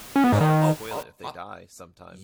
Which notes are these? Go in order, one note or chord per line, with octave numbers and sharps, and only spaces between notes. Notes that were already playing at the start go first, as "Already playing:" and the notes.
C#4
B3
G#2
D#3